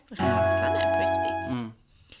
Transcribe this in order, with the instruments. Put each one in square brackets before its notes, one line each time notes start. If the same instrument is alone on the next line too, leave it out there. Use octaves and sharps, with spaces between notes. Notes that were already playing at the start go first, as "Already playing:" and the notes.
[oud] F#2 F#4 [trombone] E4 [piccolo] G#5